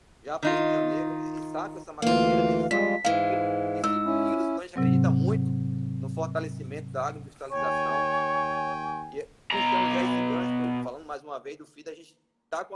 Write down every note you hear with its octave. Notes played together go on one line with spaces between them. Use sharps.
D#3 D#4 F4
D2 E3 A#3 F4 F5
F2 G3 G#3 F4 B6
G#2 E3 G#3 F5
G#2 E6
C#4 E4
G#2 C3 F#3 C4
D#2 C#5 G5 G#5 C#6
B2 A#5